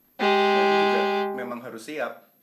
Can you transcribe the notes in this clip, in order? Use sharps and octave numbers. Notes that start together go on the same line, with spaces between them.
G#3 G4